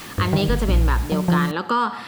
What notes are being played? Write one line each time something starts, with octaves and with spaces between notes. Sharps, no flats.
G2
D#3
G1
A#1
F#3
F3